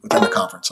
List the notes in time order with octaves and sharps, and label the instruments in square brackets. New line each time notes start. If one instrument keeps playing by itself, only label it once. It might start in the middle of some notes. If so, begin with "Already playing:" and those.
[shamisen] E3
G#4
A#4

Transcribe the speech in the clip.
within the conference.